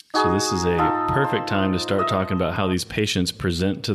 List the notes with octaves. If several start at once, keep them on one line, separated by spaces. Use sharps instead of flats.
D#4 F#4 G#4
D#4 F4 A4
C5
D#5 E5